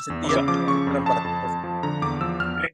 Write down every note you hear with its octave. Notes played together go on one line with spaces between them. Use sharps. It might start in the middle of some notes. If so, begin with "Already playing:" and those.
Already playing: E6
E2
C#3 D6
F3 D6
C#3 C#6
F2
F2 A5
F2
F2
F3
D3 A#5
E2 D6
F3 E6
E2 F6